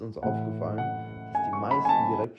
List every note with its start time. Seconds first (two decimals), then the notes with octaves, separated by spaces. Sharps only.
0.23 A2 E3 F#5
0.78 F#5
1.35 G#5
1.53 C#6
1.71 B5
1.85 G#5
1.89 A5